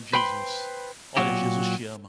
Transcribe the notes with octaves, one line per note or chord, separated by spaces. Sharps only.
B4 C5 G5 B5 C6
A#2 F#3 F#4 G4